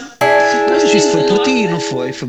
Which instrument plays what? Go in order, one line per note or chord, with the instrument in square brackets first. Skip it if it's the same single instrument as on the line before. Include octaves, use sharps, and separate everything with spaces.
[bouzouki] D4 E4 G#4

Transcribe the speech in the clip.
pois, isso foi por ti, não foi? Foi